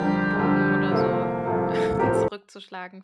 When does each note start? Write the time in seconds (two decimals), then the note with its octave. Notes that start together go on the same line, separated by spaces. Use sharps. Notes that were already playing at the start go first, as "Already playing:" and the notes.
Already playing: F2 D3 G3 G4 A#4
0.37 F2 D3 G3
0.91 C2 C3 F3 A#3 A4
1.45 C2 C3 F3 A#3 A4
1.73 A4
1.99 A2 F3 C4 G4 A#4
2.13 A4